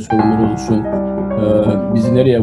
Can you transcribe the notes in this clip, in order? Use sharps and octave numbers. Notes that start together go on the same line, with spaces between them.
G5
C2 G#5
C2
C2
D#5
G3 D5
G3
C#5
A#1
G3 D5
G3
C5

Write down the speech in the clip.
sorunları olsun, e, bizi nereye